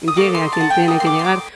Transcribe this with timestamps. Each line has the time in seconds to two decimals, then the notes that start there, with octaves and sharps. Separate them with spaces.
0.08 D#6
0.16 A#3 F#4 A4 D6
0.35 C6
0.53 A5
0.61 F#5
0.70 G5
0.88 A#3 F#4 A4 D#6
1.00 C6
1.07 D6
1.19 C6
1.25 D6